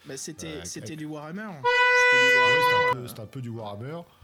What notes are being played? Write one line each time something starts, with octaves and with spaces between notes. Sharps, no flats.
B4 B5